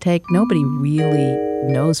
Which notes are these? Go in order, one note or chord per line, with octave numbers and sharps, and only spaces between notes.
B3 D6
D#4 G#4 A#4 D5 F#5
A#4 D5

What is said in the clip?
take? Nobody really knows